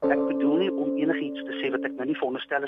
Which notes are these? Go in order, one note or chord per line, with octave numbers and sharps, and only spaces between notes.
C#4 A4 C5 D5